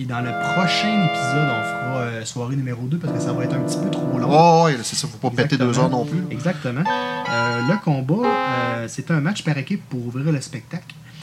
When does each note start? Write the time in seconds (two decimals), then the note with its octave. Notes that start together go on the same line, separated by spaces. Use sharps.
0.18 E3 G#3 D5 F5
3.07 D3 D#3 F3 B3 D4 E4
5.76 D3
6.85 B3 C#5 A5 G6
7.25 G#5 B5 F6
8.24 C4 G#4